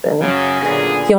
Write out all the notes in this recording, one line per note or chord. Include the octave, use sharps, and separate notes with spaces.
F#2 C#3
A#2 D3 B3 G#4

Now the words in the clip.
bin. Hier